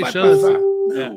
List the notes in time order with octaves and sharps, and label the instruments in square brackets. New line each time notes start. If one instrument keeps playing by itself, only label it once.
[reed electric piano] G4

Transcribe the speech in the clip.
vai chance. passar. Não.